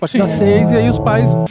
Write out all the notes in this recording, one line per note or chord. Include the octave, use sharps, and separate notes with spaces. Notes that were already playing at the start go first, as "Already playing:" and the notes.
G#2 A3
G2
E3
A1
D2 A2
C3
E3